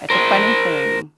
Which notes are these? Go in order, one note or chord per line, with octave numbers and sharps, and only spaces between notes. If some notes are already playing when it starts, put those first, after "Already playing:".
A#4 C5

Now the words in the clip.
it's a funny thing,